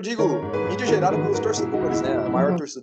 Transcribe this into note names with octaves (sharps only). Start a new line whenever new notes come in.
D#3 A#4 C#5
G#2
G#4 B4
G#2
D#3 F#4 A#4
D#3 G#4 B4
G#2 F#4 A#4
B2 E4 G#4
D#4 F#4
C#2
E4
C#2
E4
B2 E4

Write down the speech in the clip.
digo, mídia gerada uhum. pelos torcedores, né, a maior uhum. torcida